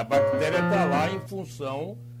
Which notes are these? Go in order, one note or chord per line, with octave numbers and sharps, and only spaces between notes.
G#2 C#5
G#2
F3
F3
G#2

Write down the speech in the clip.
A bactéria está lá em função,